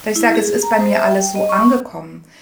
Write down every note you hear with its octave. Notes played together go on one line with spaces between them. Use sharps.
E4
G#4
A#5
C5
E5
G5
D#5
C#6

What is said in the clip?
Dass ich sage, es ist bei mir alles so angekommen